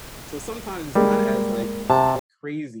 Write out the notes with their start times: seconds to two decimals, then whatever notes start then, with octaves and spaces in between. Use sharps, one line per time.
0.95 G3 G#3 A#3
1.90 C3 A5